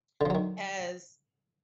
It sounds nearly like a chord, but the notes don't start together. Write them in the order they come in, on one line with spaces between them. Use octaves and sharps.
D3 F3 F#3 D#3